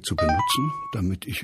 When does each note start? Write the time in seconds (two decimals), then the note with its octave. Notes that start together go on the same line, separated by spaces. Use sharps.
0.18 D#5
0.29 G5
0.39 B5
0.50 C#6